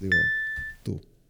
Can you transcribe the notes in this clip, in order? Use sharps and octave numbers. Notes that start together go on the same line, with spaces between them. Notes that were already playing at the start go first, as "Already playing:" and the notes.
A6